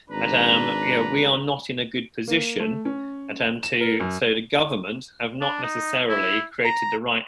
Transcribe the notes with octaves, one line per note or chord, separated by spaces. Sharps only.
G#1 D4 B4 A#5
A#3
A3
C#4
E7
A#4
F#2
D4
D#4
E4
A#5